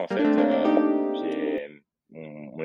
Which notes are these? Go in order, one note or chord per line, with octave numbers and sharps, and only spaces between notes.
G3 A#3
D4
A3 C4
A#3 D4
A#3 D4
D#4 G4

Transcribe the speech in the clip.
en fait. On,